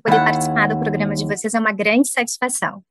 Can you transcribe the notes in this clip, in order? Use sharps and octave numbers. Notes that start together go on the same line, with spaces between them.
D#2 E4 F#5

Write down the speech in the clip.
poder participar do programa de vocês, é uma grande satisfação.